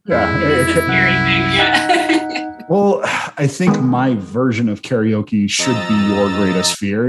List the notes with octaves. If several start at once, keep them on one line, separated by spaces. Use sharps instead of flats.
F2 G#3 E4
C2 F#2 F#5
D#4 F#5
D#3 G#3 B3
F2 D#5 A#5 E6 A6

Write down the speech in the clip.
Yeah, it's a scary thing. Yeah. well, I think my version of karaoke should be your greatest fear.